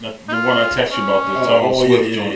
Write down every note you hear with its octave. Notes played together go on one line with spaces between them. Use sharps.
D#4
F4
C#4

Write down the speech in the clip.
the one I texted you about the Oh, Tom oh, Swift yeah, joint.